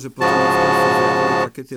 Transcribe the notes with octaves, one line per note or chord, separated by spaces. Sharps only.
G#2 C#3 F3 F#4 A5